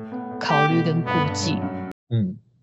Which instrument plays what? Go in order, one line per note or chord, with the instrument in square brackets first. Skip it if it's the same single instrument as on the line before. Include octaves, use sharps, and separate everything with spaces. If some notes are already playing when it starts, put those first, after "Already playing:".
Already playing: [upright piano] A2
B3
A2
[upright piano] A3 [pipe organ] G4
[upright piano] B2
A3
[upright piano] G2 [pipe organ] B3
[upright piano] G2
F#3
F#2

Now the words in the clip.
考虑跟顾忌。嗯，